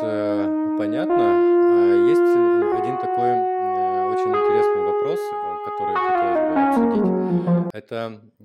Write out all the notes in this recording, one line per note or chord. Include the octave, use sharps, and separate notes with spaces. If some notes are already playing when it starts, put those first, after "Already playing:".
Already playing: D#4
F4
G#4
F#4
G#4
F#4
F4
D#4
C#4
A#3
G#3
F#3
F3
F3